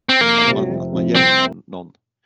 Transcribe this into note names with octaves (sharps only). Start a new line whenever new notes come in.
C4
F1 A#3
F2 C3 F3
F1
F2 C3 F3
C2 C4